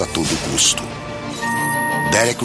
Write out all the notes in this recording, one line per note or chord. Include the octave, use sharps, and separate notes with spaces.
A#5